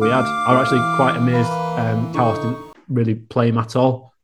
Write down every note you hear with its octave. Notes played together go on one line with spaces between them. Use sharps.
D2 F5 D6
A2
E3
A#3 B4
D3 D#4 C#6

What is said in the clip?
we had. I was actually quite amazed um, didn't really play him at all.